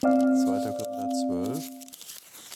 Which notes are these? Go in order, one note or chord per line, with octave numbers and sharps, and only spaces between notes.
C4 D5 F5